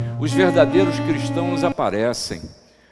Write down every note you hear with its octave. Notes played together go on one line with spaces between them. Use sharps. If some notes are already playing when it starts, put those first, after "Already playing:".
Already playing: A#2
A#2 C#4
D4
C#4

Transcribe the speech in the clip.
os verdadeiros cristãos aparecem.